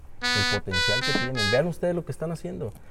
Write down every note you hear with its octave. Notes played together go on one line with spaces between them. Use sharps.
B3
B4
C4
G#4